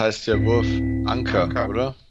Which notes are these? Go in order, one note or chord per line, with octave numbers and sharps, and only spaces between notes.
C2 G#2 C4 E4 B6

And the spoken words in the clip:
heißt ja Wurf Anker, Anker. oder?